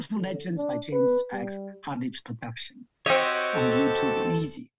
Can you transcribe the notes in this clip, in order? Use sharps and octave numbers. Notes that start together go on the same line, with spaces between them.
D3
D4
B4
G3
C4 F#4 G4 C#5 D#5
D2 A4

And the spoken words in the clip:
Fu Legends by James Pax, Hard Lips Production. On YouTube, easy.